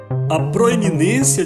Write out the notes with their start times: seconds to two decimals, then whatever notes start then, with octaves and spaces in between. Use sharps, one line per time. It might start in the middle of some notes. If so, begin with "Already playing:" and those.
0.11 C3
0.28 C#3
0.39 C#3
0.46 D3
0.58 F#3
0.71 F3
0.84 E3
0.96 C#3
1.21 C#3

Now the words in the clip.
a proeminência